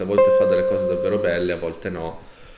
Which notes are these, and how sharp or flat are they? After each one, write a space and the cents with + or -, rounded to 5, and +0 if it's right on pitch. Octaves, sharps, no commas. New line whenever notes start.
C5 +5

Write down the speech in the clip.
A volte fa delle cose davvero belle, a volte no.